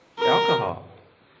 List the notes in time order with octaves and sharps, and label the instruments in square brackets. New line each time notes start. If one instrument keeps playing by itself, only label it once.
[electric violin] A#4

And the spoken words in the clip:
alcohol.